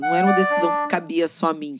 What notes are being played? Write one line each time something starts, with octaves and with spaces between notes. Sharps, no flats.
F#5
D5
D4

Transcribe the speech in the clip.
Não era uma decisão que cabia só a mim.